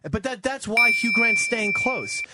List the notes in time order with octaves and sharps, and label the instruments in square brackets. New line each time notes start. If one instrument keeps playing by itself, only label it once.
[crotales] D7